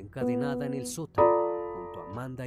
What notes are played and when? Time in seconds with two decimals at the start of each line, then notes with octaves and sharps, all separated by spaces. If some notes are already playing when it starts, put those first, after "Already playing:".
0.21 B3
1.18 F4 A4 D5 A#5 B5 D#6